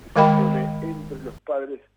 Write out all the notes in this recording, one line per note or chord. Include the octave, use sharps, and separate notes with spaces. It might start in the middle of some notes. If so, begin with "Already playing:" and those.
D#3 G#3 A#4 D#5 G5 B5